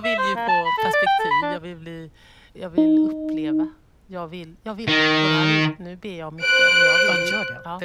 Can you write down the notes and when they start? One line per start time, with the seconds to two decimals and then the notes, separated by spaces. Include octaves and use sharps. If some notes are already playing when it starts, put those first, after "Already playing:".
0.04 E5
0.18 C5
0.35 A#3
0.49 A5
0.66 B5
0.78 A4
0.93 D5
1.06 G5
1.19 A4
1.31 B5
1.42 D4
2.78 D#4
4.88 D#3
6.41 C5 F#6 D7